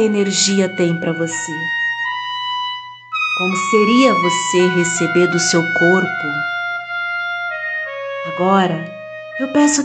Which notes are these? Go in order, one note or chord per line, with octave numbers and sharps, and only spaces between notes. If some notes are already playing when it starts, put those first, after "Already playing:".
Already playing: F#5
A#5
B5
D#6
C#6
B5
F#5
F5
F#5
F5
F5
D#5
C#5
D#5
D#5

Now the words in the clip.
energia tem para você? Como seria você receber do seu corpo? Agora, eu peço